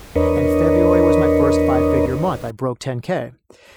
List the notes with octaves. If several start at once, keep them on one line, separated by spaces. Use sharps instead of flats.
E2 D4 A#4 B4 C#5 D#5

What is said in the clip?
And February was my first five figure month. I broke 10K.